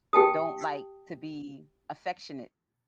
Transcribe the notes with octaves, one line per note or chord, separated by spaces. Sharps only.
G4 G5 A5 D#6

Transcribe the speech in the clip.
don't like to be affectionate